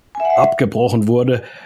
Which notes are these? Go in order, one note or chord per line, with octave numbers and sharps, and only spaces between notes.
G#5
E5
F#5
E5